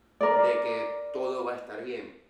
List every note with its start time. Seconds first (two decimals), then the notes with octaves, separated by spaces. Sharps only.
0.21 A#4 D5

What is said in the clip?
de que todo va a estar bien.